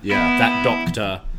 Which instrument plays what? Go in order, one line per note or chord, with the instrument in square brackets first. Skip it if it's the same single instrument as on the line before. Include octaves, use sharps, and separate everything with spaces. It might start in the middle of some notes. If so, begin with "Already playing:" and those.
[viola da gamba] B3 [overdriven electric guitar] E4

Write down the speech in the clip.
Yeah. that doctor